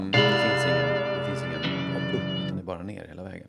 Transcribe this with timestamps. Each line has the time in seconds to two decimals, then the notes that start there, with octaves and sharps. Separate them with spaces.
0.14 C2 G#3 D5 F5 B5
1.64 F#2 C#3 E3